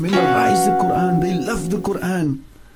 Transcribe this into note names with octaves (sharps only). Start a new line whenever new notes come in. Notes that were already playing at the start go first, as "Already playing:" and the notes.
C#4 F#4 B4 F5 F#5